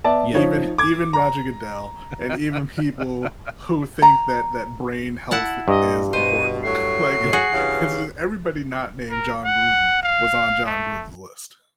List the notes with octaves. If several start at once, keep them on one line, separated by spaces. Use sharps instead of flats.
B3 D5 E5 A5
F3 D#4 C#5
D6 G#6
A#5
A#5
E4 F#5 A5
G2 D#5
B2 C5 D#7
A2 F#3 A3 C7
F#4 G#4
G2 C#3 E3
A#4
F#5
F5
A3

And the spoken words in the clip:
Yeah. Even even Roger Goodell and even people who think that that brain health is important. like yeah. it's just everybody not named Jon Gruden was on Jon Gruden's list.